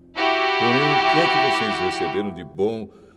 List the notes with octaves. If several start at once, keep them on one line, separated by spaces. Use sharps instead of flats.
E4 F#4 G4